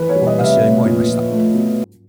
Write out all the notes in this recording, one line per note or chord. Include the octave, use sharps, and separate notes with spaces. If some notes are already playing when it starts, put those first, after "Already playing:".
Already playing: E3 B4
C#5
G3
D#5
C3 F5
E5
A3
A#2
F3
A3
B2